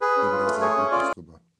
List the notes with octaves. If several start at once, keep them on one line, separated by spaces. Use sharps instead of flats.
G#4 B4
C#4
F4
A3
G#4 C#5
C#4
F4 D5